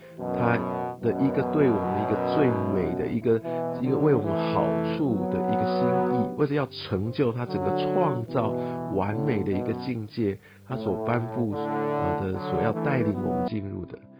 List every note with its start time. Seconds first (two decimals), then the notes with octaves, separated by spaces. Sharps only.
0.19 F#2 B2
1.01 F#2 B2
3.43 B2 E3
3.84 D3 F#3
4.24 E3 A3
5.05 F#3 B3
7.48 D3 F#3
8.28 B2 E3
9.09 A2 D3
9.49 F#2 B2
10.72 A2
11.52 A2 D3
12.33 D3 F#3
12.73 E3 A3
13.13 F#3 B3